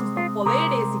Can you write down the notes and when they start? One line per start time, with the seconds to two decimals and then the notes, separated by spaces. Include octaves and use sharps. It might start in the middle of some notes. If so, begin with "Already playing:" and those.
Already playing: C3 G#3 C4
0.17 F4
0.46 C3 G#3 C4 A#4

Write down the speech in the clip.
estos poderes y